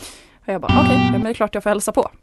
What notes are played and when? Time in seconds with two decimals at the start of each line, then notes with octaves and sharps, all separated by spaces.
0.69 F#2 A#2 B3 G4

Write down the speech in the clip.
Och jag bara, okej, ja, men det är klart jag får hälsa på.